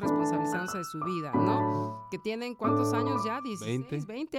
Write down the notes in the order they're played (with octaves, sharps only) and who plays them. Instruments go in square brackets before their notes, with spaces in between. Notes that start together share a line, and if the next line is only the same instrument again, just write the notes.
[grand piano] E3 A3 D4 B5
A5
A5
F#6
E6
D6
A2 F#3 D4 B5
A5
B5
A2 A3 D4 D6
D6
B5
D6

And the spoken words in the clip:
responsabilizándose de su vida, ¿no? Que tienen cuántos años ya? 16, 20, Veinte.